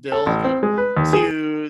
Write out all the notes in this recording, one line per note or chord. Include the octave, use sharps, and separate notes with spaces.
A4
A1
C4
G#3
B4
D#2
G#4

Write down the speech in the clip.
build to